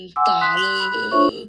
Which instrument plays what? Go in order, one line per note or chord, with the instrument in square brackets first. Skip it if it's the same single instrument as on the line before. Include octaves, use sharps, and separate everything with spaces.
[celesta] F#5 G#5 C6 D6 E6
C6 D#6 F#6 B6
B5 F#6
D4 F4 C5 C#5 E5 C#6